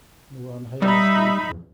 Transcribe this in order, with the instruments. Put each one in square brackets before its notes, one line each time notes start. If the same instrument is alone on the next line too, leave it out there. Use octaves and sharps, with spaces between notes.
[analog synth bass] G3 [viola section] D#4 E5 B5